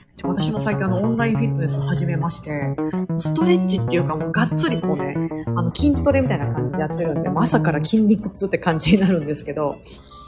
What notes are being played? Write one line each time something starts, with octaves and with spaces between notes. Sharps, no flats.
C#3
D#3
C#3
C#3
A#2
B2
C#3
C#3
C#3
D#3
F#3
E3
D#3
F#3
A#2
B2
C#3
D#3
E3
E3
D#3
E3
F#3
F#3
E3
D#3
A#2
E2
E2
F#2
C#3
A#2
B2
F#3
E3
E3
E3
F#3
E3
D#3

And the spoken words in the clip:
私も最近あのオンラインフィットネス始めまして、ストレッチっていうかもうがっつりこうね、あの筋トレみたいな感じでやってるんで、朝から筋肉痛って感じになるんですけど、